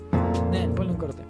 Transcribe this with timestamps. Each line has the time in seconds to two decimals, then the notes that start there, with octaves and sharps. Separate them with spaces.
0.13 F2 A#2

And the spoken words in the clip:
Nel, ponle un corte.